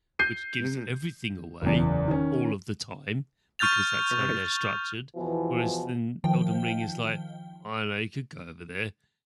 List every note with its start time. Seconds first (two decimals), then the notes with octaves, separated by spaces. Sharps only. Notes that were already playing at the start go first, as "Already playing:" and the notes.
0.19 G6 C7 D#7
1.62 F#1 E2
2.08 D#3 C#4
3.59 C#6 F6 G6 A6 F7
5.16 E2 B2 E3 F3
6.24 D#3 F3 G5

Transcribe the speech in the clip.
which gives Mhm. everything away all of the time because that's how they're structured. Whereas then Elden Ring is like, I know you could go over there.